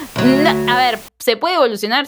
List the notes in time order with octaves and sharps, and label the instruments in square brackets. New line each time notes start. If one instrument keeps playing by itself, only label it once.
[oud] D2 F#3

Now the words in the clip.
no- a ver, ¿se puede evolucionar?